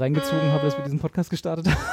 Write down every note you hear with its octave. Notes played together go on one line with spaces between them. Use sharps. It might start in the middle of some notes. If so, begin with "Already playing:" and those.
C#4